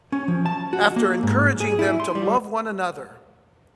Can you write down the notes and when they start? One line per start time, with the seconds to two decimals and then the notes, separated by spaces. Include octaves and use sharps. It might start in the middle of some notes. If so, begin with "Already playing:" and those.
0.12 C#4
0.28 F3
0.46 A5
0.73 F#4
0.96 A#3
1.23 G#2
1.60 G#4
1.79 E4
2.00 C6
2.15 G3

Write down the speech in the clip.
after encouraging them to love one another,